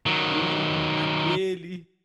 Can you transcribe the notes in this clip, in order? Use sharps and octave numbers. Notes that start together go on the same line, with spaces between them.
D#3 F#3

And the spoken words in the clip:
e uhum, aquele